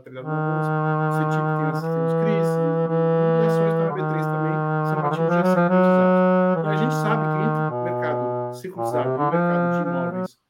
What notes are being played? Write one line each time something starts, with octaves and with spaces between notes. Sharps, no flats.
D#3
D#3
E3
E3
D3
D#3
D#3
D3
D#3
E3
F3
F#3
F3
F#3
E3
D#3
B2
A#2
B2
C3
D3
F3
F3
F#3